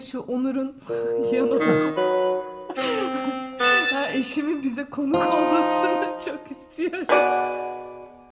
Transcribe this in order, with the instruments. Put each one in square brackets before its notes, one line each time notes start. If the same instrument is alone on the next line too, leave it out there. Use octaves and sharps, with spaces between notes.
[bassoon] A#2
[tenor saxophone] D#3
[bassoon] F#3 [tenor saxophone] B4
[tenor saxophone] C4
[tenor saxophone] B3 [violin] E6 A6
[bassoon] F3 [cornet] D#4 [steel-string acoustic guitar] F4
[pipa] B2 G#4 D5 F#5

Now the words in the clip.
şu Onur'un yan odada ya eşimin bize konuk olmasını çok istiyorum.